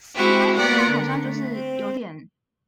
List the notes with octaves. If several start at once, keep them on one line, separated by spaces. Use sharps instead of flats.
G#3 C4 E4 F#4 G4
A#3 B3 A#4 D5 F#5
D3
A3
C4